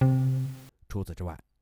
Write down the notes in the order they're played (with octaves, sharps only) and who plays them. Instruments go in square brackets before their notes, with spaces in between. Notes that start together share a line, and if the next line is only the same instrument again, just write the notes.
[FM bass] C3